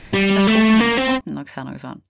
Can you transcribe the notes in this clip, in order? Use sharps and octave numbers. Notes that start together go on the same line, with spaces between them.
G3
A3
A#3
C4